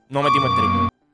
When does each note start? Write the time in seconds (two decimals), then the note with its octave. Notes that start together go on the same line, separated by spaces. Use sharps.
0.22 F#2 B2 A#3 C#6 D6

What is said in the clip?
No metimos el triple.